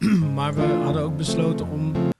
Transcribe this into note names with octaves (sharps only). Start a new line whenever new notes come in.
G#2
E3 A3 D4 F4
F2
C#3 F3 A3 C4
F2
C#3 F3 A3 C4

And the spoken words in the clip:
maar we hadden ook besloten om